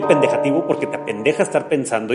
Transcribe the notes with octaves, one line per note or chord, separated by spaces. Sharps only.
D3 D#4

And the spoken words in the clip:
apendejativo porque te apendeja estar pensando,